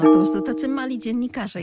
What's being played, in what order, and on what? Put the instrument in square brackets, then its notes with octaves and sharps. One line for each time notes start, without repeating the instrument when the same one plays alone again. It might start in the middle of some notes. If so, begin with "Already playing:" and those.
[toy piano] D#4 A#4 E5 G#5 D6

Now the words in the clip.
To po prostu tacy mali dziennikarze.